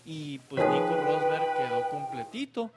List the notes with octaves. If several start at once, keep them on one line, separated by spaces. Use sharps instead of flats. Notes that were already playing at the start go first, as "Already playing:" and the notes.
D#3 F3 G#4 B4 C#5 G5